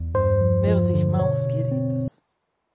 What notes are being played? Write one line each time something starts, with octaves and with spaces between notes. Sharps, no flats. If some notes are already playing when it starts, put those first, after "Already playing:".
Already playing: E2
G2 C5
F3
F3
D3
B2 C#5
B2
C4